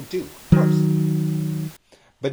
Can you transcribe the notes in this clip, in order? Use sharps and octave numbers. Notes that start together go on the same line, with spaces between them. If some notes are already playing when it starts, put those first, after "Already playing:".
D#3 F#3